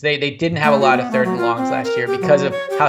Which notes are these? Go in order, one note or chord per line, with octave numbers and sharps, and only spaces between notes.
A3
F#4
B3
A3
F#3
F4
C4
A#4
G4
F#3
C#5
G4